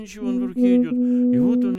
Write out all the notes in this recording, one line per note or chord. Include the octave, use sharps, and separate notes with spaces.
B3
B3
B3